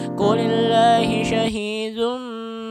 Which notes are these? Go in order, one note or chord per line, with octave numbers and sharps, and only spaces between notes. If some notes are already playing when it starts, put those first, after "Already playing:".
Already playing: C3 F3 A#3 D4
C3 F3 A#3 D4
C3 F3 A#3 D4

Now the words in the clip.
قل الله شهيد